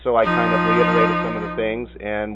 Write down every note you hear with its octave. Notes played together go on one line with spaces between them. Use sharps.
F3 D#4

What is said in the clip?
so I kind of reiterated some of the things, and